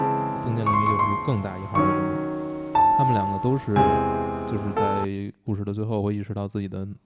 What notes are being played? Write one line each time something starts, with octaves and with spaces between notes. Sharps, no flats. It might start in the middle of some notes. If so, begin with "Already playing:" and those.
Already playing: C#3 E3 G#3 C4 A5
C#6
C6
C#6
C6
D#3 F#3 C#4 C#6
A5
E2 C3 E3 G#3 C4 G#5
A4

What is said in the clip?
封建龙一就是更大一号的恶魔，他们两个都是就是在故事的最后会意识到自己的